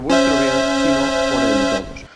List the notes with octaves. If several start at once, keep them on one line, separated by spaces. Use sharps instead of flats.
C#4 C5 E5